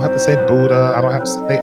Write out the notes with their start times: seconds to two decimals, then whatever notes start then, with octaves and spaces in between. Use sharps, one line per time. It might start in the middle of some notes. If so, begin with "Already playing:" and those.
Already playing: A2 G3 C4 D#4 F#4 C5
0.35 B2 F#3 B3 E4 B4
1.19 F#3 C4 D#4 A4
1.40 D#5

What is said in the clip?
have to say Buddha, I don't have to say